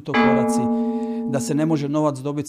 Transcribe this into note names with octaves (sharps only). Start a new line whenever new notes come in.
A#3 B3 A4 G#5 B5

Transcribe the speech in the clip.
to koraci, da se ne može novac dobiti